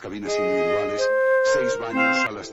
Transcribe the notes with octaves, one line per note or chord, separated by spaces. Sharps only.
G#4 D#5
C5
A#4
C4 C5 F5